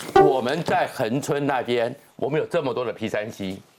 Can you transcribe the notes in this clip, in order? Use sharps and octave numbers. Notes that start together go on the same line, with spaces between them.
F#4 G4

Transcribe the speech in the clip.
我们在横村那边，我们有这么多的 P 三 C，